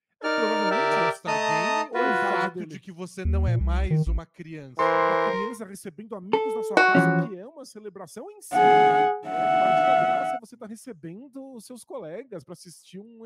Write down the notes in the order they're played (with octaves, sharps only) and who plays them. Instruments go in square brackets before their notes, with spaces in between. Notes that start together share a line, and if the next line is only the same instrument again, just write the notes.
[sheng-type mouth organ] D#4 A#4 D5 F6
G4 A#4 D5 E5
A3 D#5 A5 A#5 D#6
F4 F#4 B4
[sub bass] D#2
A#2
C2
D#3
A1
[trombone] E3 [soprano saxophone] A#4 [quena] C5 [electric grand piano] C6
[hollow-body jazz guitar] A4
[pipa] F#4
[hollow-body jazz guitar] E3 F3 C#4
[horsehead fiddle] G#4 F#5
E5 F#5